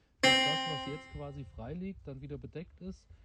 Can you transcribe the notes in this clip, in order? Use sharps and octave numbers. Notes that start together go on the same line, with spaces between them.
C4